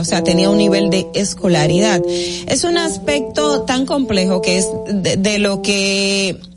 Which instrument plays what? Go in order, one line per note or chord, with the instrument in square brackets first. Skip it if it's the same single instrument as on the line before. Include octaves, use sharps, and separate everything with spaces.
[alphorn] E3
F3
G3
A3
A3
A3
G3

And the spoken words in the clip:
o sea, tenía un nivel de escolaridad. Es un aspecto tan complejo que es de, de lo que